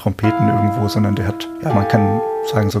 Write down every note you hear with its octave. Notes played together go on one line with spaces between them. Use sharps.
E4 D#5 F5
G4 A4 F5 G#5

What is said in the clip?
Trompeten irgendwo, sondern der hat, ja, man kann sagen, so